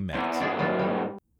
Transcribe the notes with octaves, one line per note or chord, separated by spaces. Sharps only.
E2 C5
E2 G#2 G#4 D5 E5
F#3 G3 F4
G3